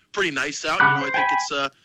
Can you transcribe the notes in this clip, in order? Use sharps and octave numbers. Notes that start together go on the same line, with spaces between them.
C#3 F#5 B5 D6 F#6
C5
G5 G#5 B5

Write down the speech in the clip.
pretty nice out. You know, I think it's uh,